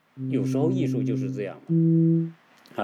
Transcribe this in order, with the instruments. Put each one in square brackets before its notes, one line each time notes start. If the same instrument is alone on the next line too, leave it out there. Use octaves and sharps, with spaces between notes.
[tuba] C3
E3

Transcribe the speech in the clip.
有时候艺术就是这样嘛。